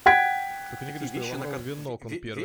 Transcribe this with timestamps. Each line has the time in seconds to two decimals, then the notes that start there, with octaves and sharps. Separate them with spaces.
0.06 F#5 G5 G#6 B6 D7